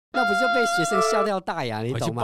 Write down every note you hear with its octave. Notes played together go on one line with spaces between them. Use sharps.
F5
A4 E5 D6